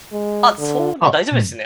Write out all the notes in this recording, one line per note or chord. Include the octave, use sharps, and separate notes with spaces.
G#3
D3